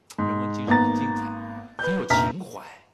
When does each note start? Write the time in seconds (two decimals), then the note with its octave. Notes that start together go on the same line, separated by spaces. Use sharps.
0.18 G#2
0.67 G#1 A#3 B3 A#5 A6
1.79 B4 G6
2.10 F1 A#1 A#5 F6 B6